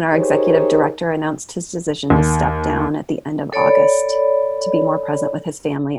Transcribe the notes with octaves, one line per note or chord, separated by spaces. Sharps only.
D#4 G4 G#4 A#4 C5 C#5
D#2
A4 C#5 D5 B5